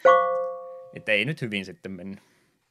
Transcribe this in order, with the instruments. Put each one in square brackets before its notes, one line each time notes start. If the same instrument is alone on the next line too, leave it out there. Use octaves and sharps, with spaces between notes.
[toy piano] C5 F5 C#6 D6